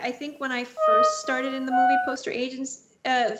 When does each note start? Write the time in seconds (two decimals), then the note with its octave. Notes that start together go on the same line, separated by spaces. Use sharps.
0.80 D#5
1.72 F#5